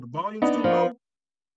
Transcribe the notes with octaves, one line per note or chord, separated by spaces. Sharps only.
B3 D4 D#4
F3